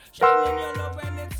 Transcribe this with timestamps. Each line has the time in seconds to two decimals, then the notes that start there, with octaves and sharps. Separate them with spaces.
0.21 A#4 B4 F#5 C6 E6 F6